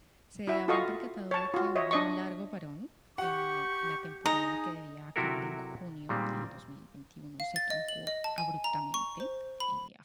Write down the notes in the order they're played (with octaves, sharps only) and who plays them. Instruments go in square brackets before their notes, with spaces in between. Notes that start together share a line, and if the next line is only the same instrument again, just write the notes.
[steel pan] E4 F#4 E5
F4 F#4 A4 D#5 F5 C#6
C#5 A5
F4 F#4
C#5 D#5 E5
D4 D#5 C#6
[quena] G4 [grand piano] F#5 [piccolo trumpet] C#6
[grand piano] D#4 [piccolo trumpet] G#4 [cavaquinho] A#5
[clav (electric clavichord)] C3 F#3 E4 F#4 A4 A#4
A#2 D#3 G3 G#3 C4
[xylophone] F5
A6
D#5
F#7
D#5
A5
G#5
A#5
C#6
C5
B5